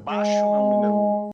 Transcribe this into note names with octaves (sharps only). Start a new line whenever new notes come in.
G#3
G#3